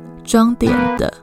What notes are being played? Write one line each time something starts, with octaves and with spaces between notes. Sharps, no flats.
A#3 B3 B4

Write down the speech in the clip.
装点的